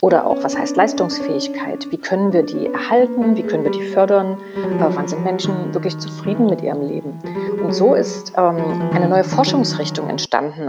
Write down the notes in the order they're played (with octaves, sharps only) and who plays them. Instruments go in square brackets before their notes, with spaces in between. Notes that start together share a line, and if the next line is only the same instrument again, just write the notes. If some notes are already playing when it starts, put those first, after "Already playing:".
[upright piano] B3
C#4
D4
C#4
D4
D4
C#4
D4
D4
C#4
B3
B3
B3
A#3
A3
G#3
G3
G3
F#3
F3
F#3
D#3
D#3
E3
F3
G3
G#3
G3
F#3
F3
F3
E3
D#3
D3
D#3
F#3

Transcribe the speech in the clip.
Oder auch, was heißt Leistungsfähigkeit? Wie können wir die erhalten? Wie können wir die fördern? Äh, wann sind Menschen wirklich zufrieden mit ihrem Leben? Und so ist ähm, eine neue Forschungsrichtung entstanden.